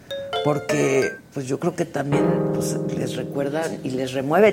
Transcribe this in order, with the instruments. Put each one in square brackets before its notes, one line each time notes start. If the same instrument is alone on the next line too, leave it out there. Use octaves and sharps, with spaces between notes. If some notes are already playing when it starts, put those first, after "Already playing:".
[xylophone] C#5
[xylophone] A4 C5 [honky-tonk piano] F5
[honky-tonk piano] A3 D#5 [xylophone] A6
[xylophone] G6
[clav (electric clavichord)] D#3 F3 G3 G#4 A#5